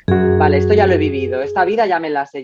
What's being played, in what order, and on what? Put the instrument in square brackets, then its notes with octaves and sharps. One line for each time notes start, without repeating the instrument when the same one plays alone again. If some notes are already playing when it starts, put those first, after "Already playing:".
[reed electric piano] F#2 F#4 [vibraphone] G#4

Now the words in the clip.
vale, esto ya lo he vivido, esta vida ya me la sé.